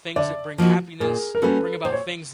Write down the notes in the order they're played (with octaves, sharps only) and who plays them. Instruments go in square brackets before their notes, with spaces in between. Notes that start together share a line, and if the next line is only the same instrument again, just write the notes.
[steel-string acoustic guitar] D3 [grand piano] D5 E5
[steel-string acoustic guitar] F3 A#3 D#4 F#4
[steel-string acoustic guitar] A#2 [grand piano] G#4 A#4
[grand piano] A#4
[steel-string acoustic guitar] G3 A#3 C#4 F#4 [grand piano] A4 B4
[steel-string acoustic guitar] A#2 [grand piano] C5
[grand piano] C#5